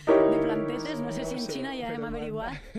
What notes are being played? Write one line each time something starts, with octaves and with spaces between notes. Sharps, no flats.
D#4 E4 G4 A#4 C#5